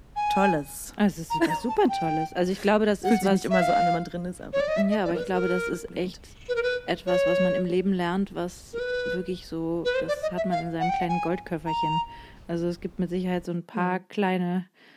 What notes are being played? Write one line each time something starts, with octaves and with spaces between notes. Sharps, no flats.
G#5
A#5
A#5
A5
G5
F#5
E5
F5
C#5
D5
D#5
E5
D#5
D5
A#4
B4
A#4
B4
A#4
B4
C#5
A#4
B4
B4
C5
D5
D#5
E5
F5
F#5
G5
F#5
G#5
A#5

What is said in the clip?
Tolles. Es ist super, super Tolles. Also ich glaube, das Fühlt ist sich was. nicht immer so an, wenn man drin ist, aber Ja, aber ich glaube, das ist echt etwas, was man im Leben lernt, was wirklich so, das hat man in seinem kleinen Goldköfferchen. Also es gibt mit Sicherheit so ein paar kleine